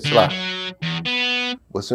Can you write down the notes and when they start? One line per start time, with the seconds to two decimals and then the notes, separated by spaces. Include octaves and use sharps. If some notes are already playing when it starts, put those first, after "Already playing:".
0.05 D3
0.30 F#3
0.83 E2
1.06 B3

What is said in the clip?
sei lá, você